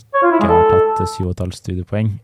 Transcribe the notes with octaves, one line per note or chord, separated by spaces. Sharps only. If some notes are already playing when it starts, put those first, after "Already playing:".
C#5
F4
E4
G#3
A4